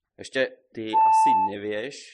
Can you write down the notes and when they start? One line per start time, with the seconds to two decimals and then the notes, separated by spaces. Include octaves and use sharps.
0.93 A5